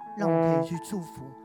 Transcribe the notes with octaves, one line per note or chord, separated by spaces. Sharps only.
E3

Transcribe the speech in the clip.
让我可以去祝福